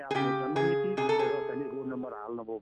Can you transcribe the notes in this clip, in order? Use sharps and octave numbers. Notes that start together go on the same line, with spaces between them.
G#4
C#3 G4
C#3 G#4
C3 G#4
A4
G#4